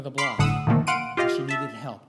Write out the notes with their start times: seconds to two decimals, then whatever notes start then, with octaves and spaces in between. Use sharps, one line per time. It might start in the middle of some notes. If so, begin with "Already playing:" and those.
0.18 B5 C6 D6 F6 C7
0.38 G1 A2 D3 F#5 D#6 E6
0.67 A#2 D3 D#3 F3 A3 A#3
0.87 F5 F#5 C6 D7 D#7
1.17 F4 G4 D#5 F5
1.49 E5 A5